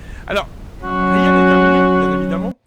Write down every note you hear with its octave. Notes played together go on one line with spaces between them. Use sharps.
F#3 C#4 F#4